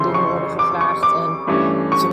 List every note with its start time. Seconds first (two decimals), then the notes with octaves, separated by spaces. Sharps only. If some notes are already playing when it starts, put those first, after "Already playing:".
Already playing: F#1 F2 C#3 E3 C6
0.14 C#6
0.59 D6
0.81 C#6
1.03 D6
1.47 G2 E3 A3 C#4
1.92 C#6